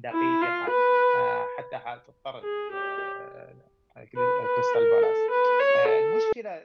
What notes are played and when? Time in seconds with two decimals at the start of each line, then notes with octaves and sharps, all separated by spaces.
0.12 E4
0.42 F4
0.70 B4
2.43 G#4
2.72 G4
4.17 B4
4.45 B4
4.73 A#4
5.02 A4
5.31 B4
5.60 C#5
5.88 A4